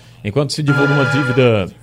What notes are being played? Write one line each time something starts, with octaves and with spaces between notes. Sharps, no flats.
D3 B4 D5 G#5 F6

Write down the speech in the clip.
Enquanto se divulga uma dívida